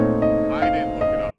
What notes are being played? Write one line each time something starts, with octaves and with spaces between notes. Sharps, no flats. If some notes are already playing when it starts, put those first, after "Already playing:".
Already playing: A#2 A3 C4 D#4 C#5
D#5
F5
D#5